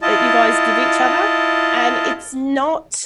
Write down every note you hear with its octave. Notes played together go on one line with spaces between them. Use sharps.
E4 F4 D#5 A5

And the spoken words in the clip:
that you guys give each other, and it's not,